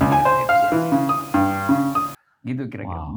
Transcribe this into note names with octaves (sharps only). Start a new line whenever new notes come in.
C#2
G#5
C5
F5
E3
C#3
D#6
G2
C#3
D#6